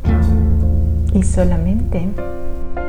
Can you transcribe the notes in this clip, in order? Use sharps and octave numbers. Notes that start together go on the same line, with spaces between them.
A1 D#2 A2 A3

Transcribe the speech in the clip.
Y solamente,